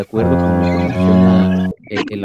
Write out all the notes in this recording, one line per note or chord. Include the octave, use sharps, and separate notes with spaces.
F2
F#2